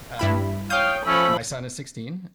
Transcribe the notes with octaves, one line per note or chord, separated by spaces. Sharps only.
G2 E4 B5
C#5 F5 G5 D#6 G6
F3 A3 C#4 B5 E6